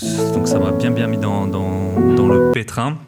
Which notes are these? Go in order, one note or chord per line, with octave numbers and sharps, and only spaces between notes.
A2 E3
A4
B3
C#4
E2 B2 F#4
B4